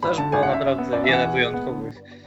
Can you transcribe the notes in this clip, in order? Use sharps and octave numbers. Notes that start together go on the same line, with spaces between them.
G#1 B5
D3 A5
G#1 G#5
F#5
F#2
E5
F#2
B3
F#2 D5
E5
E3 F#5
E2
G#3
B3
D3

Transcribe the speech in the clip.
Też było naprawdę wiele wyjątkowych